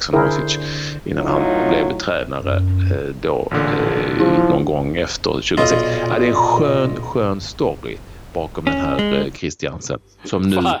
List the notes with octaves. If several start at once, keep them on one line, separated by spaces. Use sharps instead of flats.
D3 E4 G#4 A#4 C5
A2 F#3 D#4 F4
F#2
A1 A#2 D3
F3 E4
B1 A#2 F4 D#5
C#4
G#3